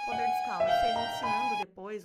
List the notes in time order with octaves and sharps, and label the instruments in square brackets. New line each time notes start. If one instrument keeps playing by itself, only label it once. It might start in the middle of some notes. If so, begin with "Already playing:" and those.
Already playing: [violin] G#5
[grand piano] F#5
E5
[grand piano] F5 [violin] G5
[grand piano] A#5
[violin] G#5 [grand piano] B5